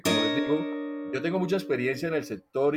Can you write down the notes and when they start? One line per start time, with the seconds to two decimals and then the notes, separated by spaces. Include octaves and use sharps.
0.05 D4 A#4 C#5 D#5